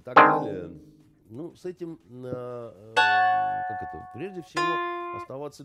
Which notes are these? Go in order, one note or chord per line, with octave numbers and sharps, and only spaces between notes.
D3 D#3 G#3 C4
C#5 F#5 A5
F4